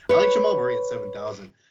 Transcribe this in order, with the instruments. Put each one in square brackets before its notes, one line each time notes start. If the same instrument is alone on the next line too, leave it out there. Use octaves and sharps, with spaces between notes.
[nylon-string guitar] B4 C#5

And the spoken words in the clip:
I like Jamal Murray at seven thousand